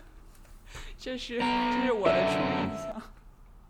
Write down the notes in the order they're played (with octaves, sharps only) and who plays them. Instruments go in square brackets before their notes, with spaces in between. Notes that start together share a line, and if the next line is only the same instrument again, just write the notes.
[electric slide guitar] B3 A#5
[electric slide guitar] F#2 D3 F#3 [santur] E5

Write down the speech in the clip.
这是这是我的初印象。